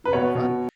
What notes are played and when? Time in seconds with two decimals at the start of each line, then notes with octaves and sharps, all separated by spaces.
0.05 B4
0.13 B2 C#5
0.35 B2